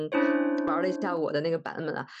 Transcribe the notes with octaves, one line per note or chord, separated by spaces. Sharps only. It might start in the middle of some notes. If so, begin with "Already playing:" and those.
C#4 D4 E4 C5 C#5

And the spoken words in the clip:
玩了一下我的那个版本啊，